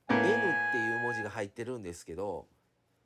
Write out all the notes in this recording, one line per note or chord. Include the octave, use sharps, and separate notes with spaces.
A2 A#3 B3 G#5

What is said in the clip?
N っていう文字が入ってるんですけど